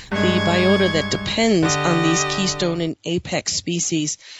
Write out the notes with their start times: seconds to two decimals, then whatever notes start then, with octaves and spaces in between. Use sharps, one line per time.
0.12 G2 G#3 C#6 G#6
1.63 D3 G4 D#5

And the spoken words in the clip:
the biota that depends on these keystone and apex species